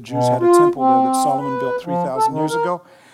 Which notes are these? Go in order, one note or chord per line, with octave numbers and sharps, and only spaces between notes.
B2
F4
C4
B4
F3
A4
D#3
A#4